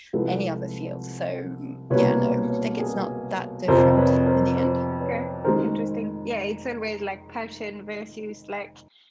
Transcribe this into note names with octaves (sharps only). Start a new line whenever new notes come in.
C2 C3 F3 G#3 A4 B4
C2 B2 G3 A#3 B4 C#5
B4 C#5
B4 C#5
G#4 A#4
F2 C3 F3 A#4 C5
B4 C#5
A#4 C5
A#4 C5
B4 C#5
D#3 G#3 A#4 C5